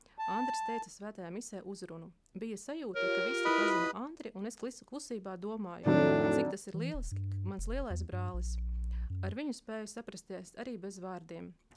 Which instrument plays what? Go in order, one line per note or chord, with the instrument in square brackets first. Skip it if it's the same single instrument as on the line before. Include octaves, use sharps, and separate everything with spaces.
[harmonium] A5
[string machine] F4 G4 [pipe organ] A#4 [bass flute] C#5
[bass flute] E4 [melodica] B4 D#5 B5
[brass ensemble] F2 A2 [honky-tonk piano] D#3 F#3 C4 [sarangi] D4 [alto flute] A4
[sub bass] E3
D#1
G2
F1
E2
G2
A#1
F#2